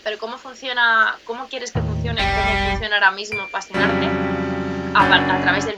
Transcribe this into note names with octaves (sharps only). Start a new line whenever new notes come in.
D#2 A2 D#3
F1 B1 G3
D7
F2 C#3 F#3 G3
F#1 C#4 D4 F#4 G6 A6